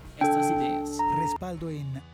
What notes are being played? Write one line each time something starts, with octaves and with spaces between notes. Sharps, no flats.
D4 A4 G5
A#5